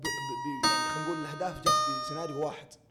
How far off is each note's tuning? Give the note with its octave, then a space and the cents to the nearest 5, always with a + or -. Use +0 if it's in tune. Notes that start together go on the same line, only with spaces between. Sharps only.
A#5 +45
D#4 -5
D#5 -30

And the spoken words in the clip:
ب ب يعني خلينا نقول الأهداف جت بسيناريو واحد.